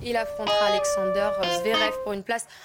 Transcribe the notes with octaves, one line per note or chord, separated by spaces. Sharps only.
D5
G#4 D#5
D5
F4 C5
D#4